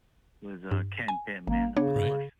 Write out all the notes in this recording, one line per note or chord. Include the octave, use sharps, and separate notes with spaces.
G2
G#5
G#1 A#3
C#3 B3 D4 C#5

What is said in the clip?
with uh, Ken Pittman, of Right.